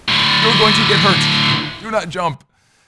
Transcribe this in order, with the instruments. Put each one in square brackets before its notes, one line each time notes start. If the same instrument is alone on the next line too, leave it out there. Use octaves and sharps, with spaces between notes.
[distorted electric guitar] A2 D3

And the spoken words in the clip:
You're going to get hurt. do not jump.